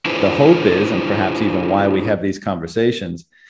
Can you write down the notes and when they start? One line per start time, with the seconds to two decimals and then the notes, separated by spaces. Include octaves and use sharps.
0.05 D4 E4 F4 G#4 B4 C5